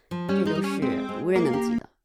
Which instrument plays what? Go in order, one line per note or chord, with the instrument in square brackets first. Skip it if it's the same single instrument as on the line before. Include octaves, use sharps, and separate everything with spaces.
[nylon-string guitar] F3
[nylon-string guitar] G3 [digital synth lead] C#4
[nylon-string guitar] G#3 [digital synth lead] D#4
[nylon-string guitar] G3
[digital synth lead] C#4
[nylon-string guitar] G#3 [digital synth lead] C4
[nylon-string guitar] G#3
[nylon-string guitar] G#3 [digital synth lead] A#3
[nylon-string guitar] G4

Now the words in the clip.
这都是无人能及的。